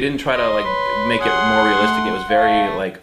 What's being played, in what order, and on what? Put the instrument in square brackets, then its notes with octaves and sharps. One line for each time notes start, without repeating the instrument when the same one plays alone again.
[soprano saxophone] D#5 [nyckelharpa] C6
[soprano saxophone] B4 [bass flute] C#5
[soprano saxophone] G#4 [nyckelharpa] F#5 C6
[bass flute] A3
[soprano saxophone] A3 [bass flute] F5